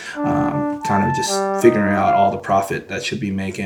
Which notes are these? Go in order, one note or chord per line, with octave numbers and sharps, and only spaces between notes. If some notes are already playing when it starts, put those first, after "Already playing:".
D4
D4
A5
G3
D#4
F5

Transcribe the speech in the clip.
um, kind of just figuring out all the profit that she'd be making.